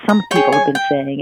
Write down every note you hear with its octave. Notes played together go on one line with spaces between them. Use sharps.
A#5
G#4 C#5 G5
G#5
G5